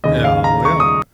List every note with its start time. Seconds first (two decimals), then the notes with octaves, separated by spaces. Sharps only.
0.04 D#2 C#3 D#5
0.24 F5
0.44 A#5
0.65 C#6
0.80 D#6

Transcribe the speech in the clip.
Já, já, já.